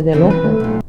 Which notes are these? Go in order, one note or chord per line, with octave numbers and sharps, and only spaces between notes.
C#3 E3 C4
B4
A3
B1 A#2